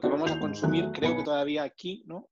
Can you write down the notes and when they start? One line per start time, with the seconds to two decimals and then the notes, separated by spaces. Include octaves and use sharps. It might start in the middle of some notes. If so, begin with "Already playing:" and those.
0.03 D4 D#4 F#4 A4 D5 D#5
0.26 D#2 E4 G6 C7 F7
0.41 G#2
0.63 E2 D#3 F#3 A3 F#6
0.80 A3 F#4
1.02 B1 B2 B3 G#5 B5 C#7